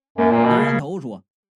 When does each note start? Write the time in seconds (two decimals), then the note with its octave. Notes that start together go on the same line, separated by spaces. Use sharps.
0.18 F#2 A#3
0.31 A#2
0.38 A#3
0.45 B2
0.58 C#3